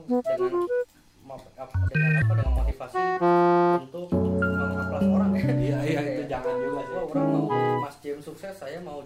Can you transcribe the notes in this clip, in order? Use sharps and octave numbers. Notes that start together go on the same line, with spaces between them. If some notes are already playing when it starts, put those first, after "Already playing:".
B3
E5
F#4
F4
B4
F#2
D#3
A2
B1
A1
F#4
F3
B1 F#2 A3
F6
G3
C3 D4
B4
D#3 G#3 C#4 E4
B2 D#3 G#4 B5